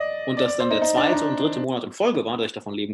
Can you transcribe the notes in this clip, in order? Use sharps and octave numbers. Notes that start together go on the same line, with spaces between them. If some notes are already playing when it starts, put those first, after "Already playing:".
Already playing: D5 D#5
D5
D5
C5
D#4
D#4
D4
D#4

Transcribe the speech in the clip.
und das dann der zweite und dritte Monat in Folge war, dass ich davon leben